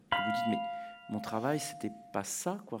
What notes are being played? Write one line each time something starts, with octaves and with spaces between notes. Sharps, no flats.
F5 B5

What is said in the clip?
et vous dites, mais mon travail, c'était pas ça, quoi.